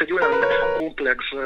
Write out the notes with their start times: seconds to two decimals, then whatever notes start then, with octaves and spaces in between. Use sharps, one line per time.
0.22 A#4
0.32 B4
0.42 C#5
0.51 B4
0.62 A#4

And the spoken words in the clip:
egy olyan komplex,